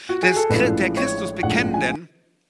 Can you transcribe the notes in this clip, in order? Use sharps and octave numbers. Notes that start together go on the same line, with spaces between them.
F#4
G#4
A4
A1 A2 F3 G#3 D4 B4
C#5
A1 A2 F3 G#3 D4 F#5
G#5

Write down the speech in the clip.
des, der Christus Bekennenden,